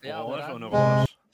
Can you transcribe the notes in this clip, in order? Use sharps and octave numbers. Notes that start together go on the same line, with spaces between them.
C3 G#3